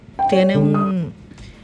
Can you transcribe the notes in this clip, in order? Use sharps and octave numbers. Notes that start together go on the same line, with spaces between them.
G5
C#5
D3
D#6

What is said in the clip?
tiene un,